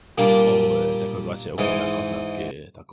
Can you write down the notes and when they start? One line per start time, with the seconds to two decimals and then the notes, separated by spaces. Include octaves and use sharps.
0.18 A#2 G3 A#3 D4
1.58 G#2 E3 G#3